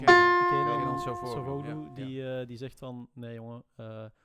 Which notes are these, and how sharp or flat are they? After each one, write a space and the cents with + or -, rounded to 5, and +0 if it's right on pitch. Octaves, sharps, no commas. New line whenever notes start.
F4 +20